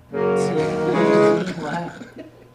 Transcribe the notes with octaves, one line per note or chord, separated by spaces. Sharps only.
F#2 C#3 F#3 A#3
F#2 D#3 A#3
C#3 E3 G#3